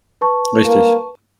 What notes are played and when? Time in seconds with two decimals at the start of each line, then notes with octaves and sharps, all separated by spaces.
0.21 B4 A5 C#6
0.64 A#3